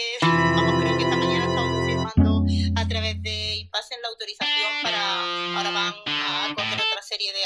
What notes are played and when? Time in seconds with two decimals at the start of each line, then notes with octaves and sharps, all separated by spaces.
0.22 F2 C3 E3 F4 B5
2.17 F2 G#3 B3 C#4
4.42 D4
4.87 F3
6.07 D3
6.59 A2
6.79 A4